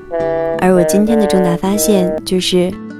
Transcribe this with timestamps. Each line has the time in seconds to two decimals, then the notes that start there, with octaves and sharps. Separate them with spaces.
0.11 E3
0.75 D#3
1.08 D3
1.73 D#3